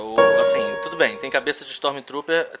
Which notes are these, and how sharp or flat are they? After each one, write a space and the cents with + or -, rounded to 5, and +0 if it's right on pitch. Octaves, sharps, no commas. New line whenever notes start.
A#4 +0 C#5 +0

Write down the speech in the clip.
O, assim, tudo bem, tem cabeça de Stormtrooper.